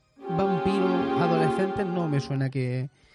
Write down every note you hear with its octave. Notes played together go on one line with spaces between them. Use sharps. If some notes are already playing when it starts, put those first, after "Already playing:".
A#3 C#4 F4 G4 G#4